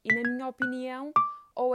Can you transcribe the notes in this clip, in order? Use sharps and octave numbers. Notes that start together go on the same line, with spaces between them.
B6
G#6
F#6
D6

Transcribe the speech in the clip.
E, na minha opinião, ou